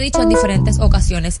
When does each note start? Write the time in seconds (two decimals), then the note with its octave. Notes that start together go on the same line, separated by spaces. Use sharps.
0.14 E4
0.34 B4
0.55 C2